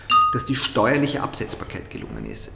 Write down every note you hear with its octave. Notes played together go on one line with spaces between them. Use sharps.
D#6 F7